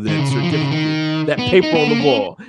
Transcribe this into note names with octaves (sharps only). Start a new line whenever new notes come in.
D#3
C#3
C#3
F3
D#3
C#3
D#3
B3
D#4
B3
A#3
C#4